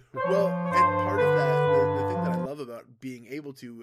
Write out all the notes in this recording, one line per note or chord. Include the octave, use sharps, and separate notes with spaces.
C5
F3 C#5
C#5
G2 C5
D3 B4
G2
F3